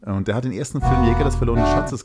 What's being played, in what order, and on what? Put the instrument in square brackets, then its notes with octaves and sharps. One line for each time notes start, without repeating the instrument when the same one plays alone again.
[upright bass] E1 B2 [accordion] A#3 B3 F#4
[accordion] A3 D4 F#4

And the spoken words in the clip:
Äh, und der hat den ersten Film Jäger des verlorenen Schatzes oh.